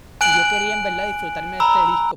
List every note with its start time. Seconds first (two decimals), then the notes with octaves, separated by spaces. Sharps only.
0.21 G#5 F#6 D7 F#7
1.60 A#5 B5 E6